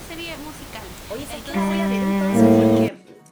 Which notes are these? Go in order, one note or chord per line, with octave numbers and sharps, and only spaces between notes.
G3
A2 A#3